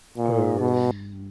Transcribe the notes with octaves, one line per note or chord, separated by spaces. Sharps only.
A#2
B2